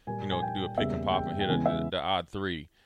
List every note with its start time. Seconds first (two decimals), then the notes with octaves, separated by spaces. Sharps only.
0.07 A#2 G3 A#3 G#5
0.32 G#5
0.42 G5
0.78 E2 C#3 G3 A#3 E5
1.13 G5
1.40 G5
1.48 E2 C#3 E3 G#3 B3 G#5
1.66 E5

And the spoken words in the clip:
you know, do a pick and pop and hit a, the, the odd three.